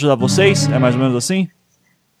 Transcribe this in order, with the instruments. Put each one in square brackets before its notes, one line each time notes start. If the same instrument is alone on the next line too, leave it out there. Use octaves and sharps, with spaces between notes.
[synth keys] A2 G3 [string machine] D3 C#4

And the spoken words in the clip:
ajudar vocês? É mais ou menos assim?